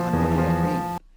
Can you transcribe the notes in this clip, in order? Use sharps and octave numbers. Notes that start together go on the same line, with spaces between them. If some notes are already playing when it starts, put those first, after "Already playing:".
Already playing: F3
E2
F3
F3